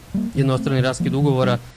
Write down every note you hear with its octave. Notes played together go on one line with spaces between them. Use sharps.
G3 A#3
D3
A3 C4
C3
F3 A#3
D#3
G3 D4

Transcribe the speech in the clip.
jednostrani raskid ugovora